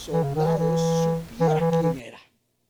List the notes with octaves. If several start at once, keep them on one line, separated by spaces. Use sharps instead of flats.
E3
C#3
D#3
E3
E3
E3
D#3
E3
E3
E3